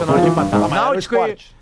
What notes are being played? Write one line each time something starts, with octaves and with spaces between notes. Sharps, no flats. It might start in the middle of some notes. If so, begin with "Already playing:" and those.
C#3
F3
E3
G2
G#2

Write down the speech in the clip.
tá na hora né? de empatar. Tá, mas era o Náutico, e, esporte.